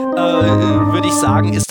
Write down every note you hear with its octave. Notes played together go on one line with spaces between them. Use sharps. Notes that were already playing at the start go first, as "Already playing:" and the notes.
Already playing: C4
D#4
G#2
D4
D4
G#2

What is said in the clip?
äh, würde ich sagen, ist